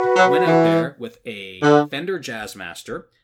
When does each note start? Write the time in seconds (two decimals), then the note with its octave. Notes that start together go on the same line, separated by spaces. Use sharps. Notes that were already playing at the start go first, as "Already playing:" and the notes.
Already playing: F#4 B4 F#5
0.16 F#3
0.46 E3
1.62 D3